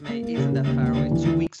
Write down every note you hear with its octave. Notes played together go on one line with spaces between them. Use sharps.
A#3
A#3
C#3
C#3
D#2
D#2
D3
E3
E3